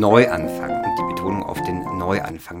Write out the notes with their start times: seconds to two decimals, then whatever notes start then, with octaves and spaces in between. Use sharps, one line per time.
0.10 A#2 D#5
0.40 F3 C4
0.69 A#2 F5
0.83 A5
0.98 F3 C4 C6
1.12 C6
1.27 D2 A#5
1.56 D3 F3 A5
1.85 D2 C6
2.15 D3